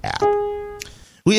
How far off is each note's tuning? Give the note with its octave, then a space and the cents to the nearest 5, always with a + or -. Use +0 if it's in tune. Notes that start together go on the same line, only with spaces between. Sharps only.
G#4 -15